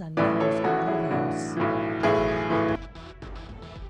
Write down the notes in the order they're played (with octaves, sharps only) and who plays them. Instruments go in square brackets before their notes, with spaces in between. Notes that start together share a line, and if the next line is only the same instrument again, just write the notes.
[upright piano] A1 A2 E3 B4 D5
A4 C#5
A1 A2 E3 F#4 A4
E4 G#4
B1 A2 E3 D4 F#4
B1 A2 E3
B1 A2 E3 E4 G#4
A2 E3